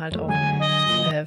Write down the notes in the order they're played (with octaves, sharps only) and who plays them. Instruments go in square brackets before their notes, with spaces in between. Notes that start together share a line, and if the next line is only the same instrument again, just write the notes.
[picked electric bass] F2 A3
[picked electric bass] D3 F#3 G#3 [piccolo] G#5
[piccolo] D#5
[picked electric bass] G1 A#2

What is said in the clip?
halt auch äh,